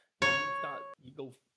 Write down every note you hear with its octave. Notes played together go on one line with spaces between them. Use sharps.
C#5